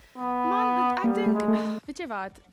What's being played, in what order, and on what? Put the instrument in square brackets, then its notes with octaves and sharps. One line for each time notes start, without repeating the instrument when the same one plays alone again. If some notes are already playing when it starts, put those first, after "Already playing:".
[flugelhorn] B3
[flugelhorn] G3 [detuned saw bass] A#3
[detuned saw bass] A3
[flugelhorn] G#3
[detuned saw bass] A3